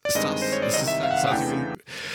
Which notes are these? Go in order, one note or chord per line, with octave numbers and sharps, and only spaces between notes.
D5
G2 D#3 G#3 C4 D#5
C5
C#5
D5
C2 C3 D#3 D#5
E5
F5
F#5
F5
F#5
E2 C#3 E3 A3 D4 G5